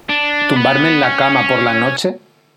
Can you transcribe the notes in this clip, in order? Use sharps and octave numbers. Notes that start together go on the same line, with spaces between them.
D4
B3
C#4